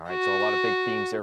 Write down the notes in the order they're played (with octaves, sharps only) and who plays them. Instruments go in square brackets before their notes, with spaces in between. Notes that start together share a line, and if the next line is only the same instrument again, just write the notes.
[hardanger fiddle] F#4